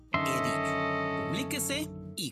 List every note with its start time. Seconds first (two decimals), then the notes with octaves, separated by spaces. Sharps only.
0.14 F#2 D3 D#3 C#4 A4 D#5 E5 C6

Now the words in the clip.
He dicho, publíquese y